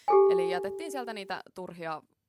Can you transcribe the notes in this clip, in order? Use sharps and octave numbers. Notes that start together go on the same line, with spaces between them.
G4 A4 G#5